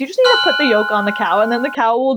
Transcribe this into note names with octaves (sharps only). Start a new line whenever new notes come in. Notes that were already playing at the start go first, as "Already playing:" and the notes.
G#5 C6 F6 F#6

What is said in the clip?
You just need to put the yoke on the cow, and then the cow will